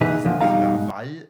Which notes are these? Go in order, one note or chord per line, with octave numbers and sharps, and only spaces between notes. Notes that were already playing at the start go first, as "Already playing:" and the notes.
B2 E3 D#4 G#4 B4
E2 D3 F3
F2 B2 G3 D#4 F5 A#5
G#2